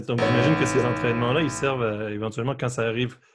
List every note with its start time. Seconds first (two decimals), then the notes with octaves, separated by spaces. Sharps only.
0.18 A1 B3 D#4 C#5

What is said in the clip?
Donc, j'imagine que ces entraînements-là, ils servent éventuellement quand ça arrive